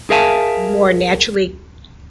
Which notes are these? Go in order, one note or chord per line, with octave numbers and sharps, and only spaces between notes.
G#4 A#4 E5 F5 G#5 A5